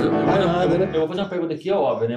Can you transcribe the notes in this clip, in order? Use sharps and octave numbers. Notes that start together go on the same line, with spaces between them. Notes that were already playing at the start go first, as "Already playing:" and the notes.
Already playing: A2 E3 A3 D4 F#4
E3 A3 D4 F#4
D2